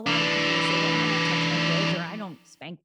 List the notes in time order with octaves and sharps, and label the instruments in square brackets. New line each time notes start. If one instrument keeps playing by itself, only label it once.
[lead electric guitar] E3 D4